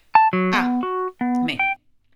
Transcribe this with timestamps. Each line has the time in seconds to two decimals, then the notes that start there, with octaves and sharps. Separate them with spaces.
0.15 A5
0.33 F#3
0.53 B3
0.83 F#4
1.21 B3
1.59 G5